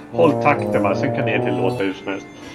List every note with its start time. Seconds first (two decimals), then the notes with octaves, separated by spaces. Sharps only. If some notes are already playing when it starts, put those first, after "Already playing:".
0.13 A#2
0.53 G#2
0.91 A#2
1.31 B2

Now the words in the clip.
håll takten bara. Sen kan det egentligen låta hur som helst.